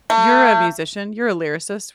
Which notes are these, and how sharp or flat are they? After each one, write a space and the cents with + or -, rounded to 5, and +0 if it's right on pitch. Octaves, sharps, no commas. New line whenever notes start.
A3 +40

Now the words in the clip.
You're a musician, you're a lyricist.